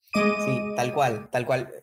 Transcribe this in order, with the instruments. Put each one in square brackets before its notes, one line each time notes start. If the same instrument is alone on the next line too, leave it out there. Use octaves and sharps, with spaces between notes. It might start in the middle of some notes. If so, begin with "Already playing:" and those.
[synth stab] G#3 D#5 D6 D#7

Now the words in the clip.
Sí, tal cual, tal cual.